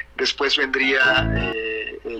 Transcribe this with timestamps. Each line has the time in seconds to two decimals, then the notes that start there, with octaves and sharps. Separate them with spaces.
0.83 F#5
1.02 C#3 E4 B4
1.17 A1
1.36 C#4 F#4